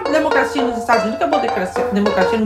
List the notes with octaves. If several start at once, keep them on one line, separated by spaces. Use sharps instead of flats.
C#5
A#4
A#3
E5
G5
G5
B3
C#5
A#4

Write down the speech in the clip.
democracia nos Estados Unidos, acabou a democracia, no